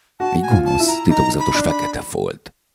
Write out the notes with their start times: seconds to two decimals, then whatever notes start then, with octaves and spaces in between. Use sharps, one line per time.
0.20 F#4 A5
0.43 G#5
0.50 F4
0.65 A5
0.80 E4
0.88 A#5
1.10 D#4 A#5
1.39 B5
1.54 D4
1.70 B5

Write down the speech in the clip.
Egy gonosz, titokzatos fekete folt